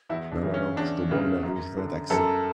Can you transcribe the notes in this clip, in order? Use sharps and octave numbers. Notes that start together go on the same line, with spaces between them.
E2 E4
D4
C#3 E3
C#4
E2 D4
C#3 E3
F#2
D3
F#2 A4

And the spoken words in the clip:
Non, non, non, je suis au bon numéro, je veux un taxi.